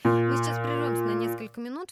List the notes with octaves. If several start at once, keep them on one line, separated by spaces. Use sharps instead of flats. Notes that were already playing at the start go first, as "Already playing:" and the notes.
A#2